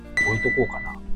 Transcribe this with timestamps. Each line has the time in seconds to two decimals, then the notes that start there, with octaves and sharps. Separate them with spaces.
0.17 B6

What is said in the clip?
置いとこうかな。